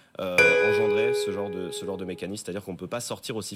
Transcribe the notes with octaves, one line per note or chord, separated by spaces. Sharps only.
G#4 B4 D7